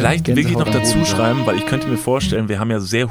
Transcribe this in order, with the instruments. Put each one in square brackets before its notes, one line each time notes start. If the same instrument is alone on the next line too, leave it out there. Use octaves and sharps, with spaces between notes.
[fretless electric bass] E2 D#3 E3
[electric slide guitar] D#4
[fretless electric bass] F#1 D2 F#3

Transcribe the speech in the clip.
Vielleicht Gänsehaut wirklich noch dazu schreiben, weil ich könnte mir vorstellen, wir haben ja sehr